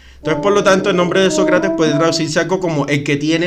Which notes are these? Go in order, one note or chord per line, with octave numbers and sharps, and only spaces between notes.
F#2 C#3 F3 D4
D#4
E4
D#4
E4
E4